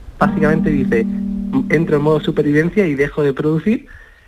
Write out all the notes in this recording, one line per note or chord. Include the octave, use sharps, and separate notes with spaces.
G3 A#3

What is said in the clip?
básicamente dice entro en modo supervivencia y dejo de producir.